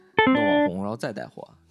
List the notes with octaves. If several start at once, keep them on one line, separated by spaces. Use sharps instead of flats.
A4
C4
D4